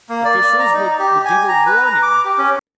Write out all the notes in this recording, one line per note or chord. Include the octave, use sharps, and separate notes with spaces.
A#3
D5
A#5
D#4
G4
G#5
A#5
B4
A#5
D6
G4
C#4